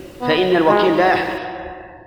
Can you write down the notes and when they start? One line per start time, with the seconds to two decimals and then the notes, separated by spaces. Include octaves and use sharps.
0.21 B3
0.68 G#3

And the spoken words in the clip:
فإن الوكيل لا يحلف